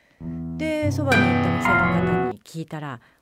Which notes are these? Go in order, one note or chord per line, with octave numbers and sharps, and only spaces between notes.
E2
G2 C3 C#4
E2 B3 G5
F1 A2 F3 F5 A#5 C6
C#5
F#4